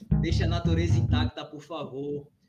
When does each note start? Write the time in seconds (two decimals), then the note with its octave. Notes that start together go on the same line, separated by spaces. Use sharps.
0.11 B1 D#3 G#3
0.29 D2 G#2
0.65 E2 G2 E3
0.89 G2 A#2 D3
1.08 D#2 G#2 B3